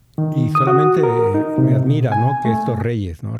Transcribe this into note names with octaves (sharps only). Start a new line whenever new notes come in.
D#3
D#6
F#4
A#4
D#4
C3
B2
G#5
A3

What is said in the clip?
Y solamente eh, me admira ¿no? que estos reyes, ¿no?